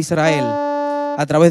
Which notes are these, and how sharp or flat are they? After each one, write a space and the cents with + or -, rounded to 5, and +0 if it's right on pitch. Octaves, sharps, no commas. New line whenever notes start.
D4 -25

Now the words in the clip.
Israel. A través